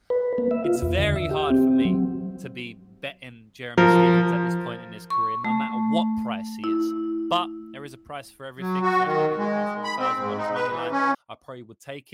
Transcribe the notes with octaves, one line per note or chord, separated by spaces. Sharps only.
B4
A#3
E5
F4
E2
D3
E5
G4
C4
F#3
F3 A#4
C#6
A3
E4
F#3
F#4
D#3
G#3
B5
C4
G#2
D#4
B4
E3
C#4